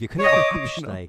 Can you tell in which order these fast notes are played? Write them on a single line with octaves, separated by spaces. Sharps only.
C#5 D#5 D#6 D6